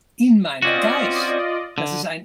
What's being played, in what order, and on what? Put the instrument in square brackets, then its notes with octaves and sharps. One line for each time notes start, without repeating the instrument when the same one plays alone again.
[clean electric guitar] C4 C#4 F#4 [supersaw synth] F4 D5 D#5
[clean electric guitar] D3